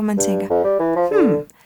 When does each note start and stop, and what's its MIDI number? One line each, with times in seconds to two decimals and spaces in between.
0.18 0.42 43
0.50 0.62 41
0.64 0.76 55
0.79 0.93 52
0.96 1.06 53
1.11 1.37 50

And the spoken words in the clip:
man tænker, hmm,